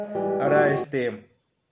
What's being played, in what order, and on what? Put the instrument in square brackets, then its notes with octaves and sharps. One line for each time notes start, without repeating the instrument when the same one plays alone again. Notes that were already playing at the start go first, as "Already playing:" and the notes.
Already playing: [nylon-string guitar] G#3
E3 G3 G4
C3 F#4
G4
F#4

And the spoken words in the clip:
Ahora, este,